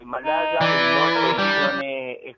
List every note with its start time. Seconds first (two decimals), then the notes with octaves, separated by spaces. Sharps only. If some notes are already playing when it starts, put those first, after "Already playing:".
0.25 D#4
0.61 E3 D5
1.15 A#4
1.38 G3 D4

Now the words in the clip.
Himalayas y no expediciones